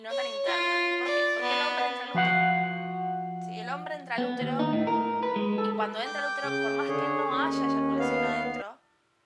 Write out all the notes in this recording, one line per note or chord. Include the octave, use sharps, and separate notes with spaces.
C#5
F4
D5
B3
F3 F#4 F5 F#5
B3
D#2
D#4
A2
A#4
B4
G#3
A4
G5 D6 G6
C#3
D3 G#4 C#5
D#2 C#4
B3 F5